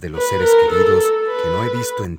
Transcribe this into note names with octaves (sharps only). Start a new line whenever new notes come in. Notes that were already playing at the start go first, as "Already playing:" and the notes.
B4
A#4
A4
B4